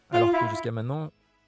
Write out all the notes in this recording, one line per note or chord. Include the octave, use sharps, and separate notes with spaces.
F4
E4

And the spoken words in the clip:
Alors que jusqu'à maintenant,